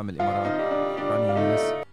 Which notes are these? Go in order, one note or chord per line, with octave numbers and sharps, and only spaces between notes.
F3 F4 F5
D#4 D#5
G3
D4 D5
G3 D4 D5
F5
A3 D#4 D#5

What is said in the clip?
إم الإمارات. رانيا يونس